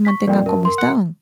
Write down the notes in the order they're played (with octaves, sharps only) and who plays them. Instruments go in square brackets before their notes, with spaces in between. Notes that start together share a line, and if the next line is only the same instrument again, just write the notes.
[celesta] C#6 B6
[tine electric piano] F2 A#2 [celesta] D5 G5
[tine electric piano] F#2 [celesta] A#4 A5
[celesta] A#4 C6
[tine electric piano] F#5